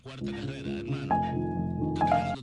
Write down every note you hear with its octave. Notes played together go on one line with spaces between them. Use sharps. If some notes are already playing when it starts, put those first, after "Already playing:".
C#2
C#3
C#2
C#3
F1 G#5
F2 D#3
F1
F2 D#3
F1 G#5
F5